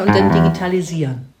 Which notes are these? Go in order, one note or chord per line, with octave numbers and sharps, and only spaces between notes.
G#2
G2
E2